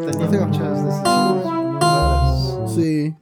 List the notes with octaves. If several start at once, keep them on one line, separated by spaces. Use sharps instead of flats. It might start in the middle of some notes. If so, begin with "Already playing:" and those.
Already playing: E3
G#2
G3
D3
G3
G3
B3 F4
F#3
E4
E4
D#3 F4
C#2
C3
F#3
A2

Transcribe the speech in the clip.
Tenía no sé, muchas decisiones muy raras. Sí.